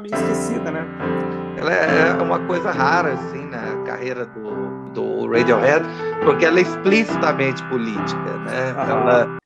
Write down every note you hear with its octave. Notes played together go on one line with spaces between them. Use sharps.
F2 D3 G3 C4 E5
F2 D3 G3 C4
E5
F2 C3 E3 A3 C4 F5
F5
C5
B4
F2 C3 E3 A3 C4
E4
F4
G4
A4
C2 C3 G3
C2 C3 G3
A2 E3 B3 E4
G4
F4
E4
A4
A4
A2 E3 B3 G4
F4
E4
D4
C2 C3 E3 E4
C2 C3 E3
C2 C3 E3 G3 G4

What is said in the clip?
meio esquecida, né? Ela é, é uma coisa rara, assim, na carreira do, do Radiohead, porque ela é explicitamente política, né? Ela,